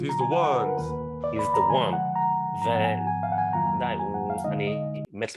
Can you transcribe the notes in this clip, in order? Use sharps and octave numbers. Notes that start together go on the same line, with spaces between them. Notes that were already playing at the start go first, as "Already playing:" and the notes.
Already playing: D3 F#3 D4 F4
A#5
G#5
F#5
F#5
B4
A#4
D#2 D#3 A#3 B4
D5
B5
A#5
D3 F3 G#3 G#5
F#5
A#5
G#2 F3 B3 A#5
F#5
G#5
G#5
F5
F#5
G#5
F2 D#3 F#3 A#3 F4 A#5
G#5
F#5
F5
D3 G#3 D#4 D#5
D#5